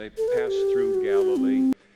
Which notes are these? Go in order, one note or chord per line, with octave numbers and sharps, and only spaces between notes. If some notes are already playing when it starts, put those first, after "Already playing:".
A4
B4
A4
G4
F#4
G4
F#4
C4